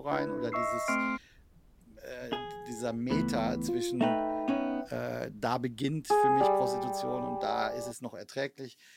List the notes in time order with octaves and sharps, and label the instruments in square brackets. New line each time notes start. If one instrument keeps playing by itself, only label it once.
[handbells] D4 E4 B4
D#5 E5 C#6 E6 C7
A3 C4 C6 F6 C7 D7
[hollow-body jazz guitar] G#4
[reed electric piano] C#2 A3 [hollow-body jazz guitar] E3 B3
[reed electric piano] F4
[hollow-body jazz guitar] A3 D#4 B4 [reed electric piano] E5 G5
[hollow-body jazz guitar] B3 C#4 D#4
[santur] G#4
G3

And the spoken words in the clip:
rein oder dieses, äh, dieser Meter zwischen äh, da beginnt für mich Prostitution und da ist es noch erträglich,